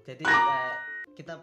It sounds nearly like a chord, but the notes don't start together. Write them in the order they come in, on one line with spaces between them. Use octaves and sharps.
F#6 A#6 A#5 D6